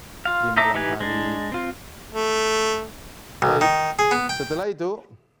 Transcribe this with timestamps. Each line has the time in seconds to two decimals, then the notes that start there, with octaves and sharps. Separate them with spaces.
0.25 F4 F5
0.57 D#4 A4 E5 A#5 D6
0.74 E3 D#4 G4 B4 G#5
1.01 G#3 D4
1.52 C4 F4
2.12 A3
3.42 B1
3.61 D#3
3.99 G#4
4.11 B3
4.29 G5